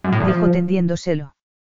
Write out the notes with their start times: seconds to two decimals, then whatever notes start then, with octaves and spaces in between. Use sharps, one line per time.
0.04 F#2
0.12 A2
0.20 E2
0.28 F3